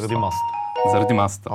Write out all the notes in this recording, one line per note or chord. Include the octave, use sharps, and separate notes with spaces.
A#5
A#5
G#5
B4 D#5 F#5 A#5